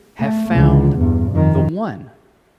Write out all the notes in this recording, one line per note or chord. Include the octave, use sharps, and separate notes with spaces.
A3
C#2 D3
E2 G2
F2 D#3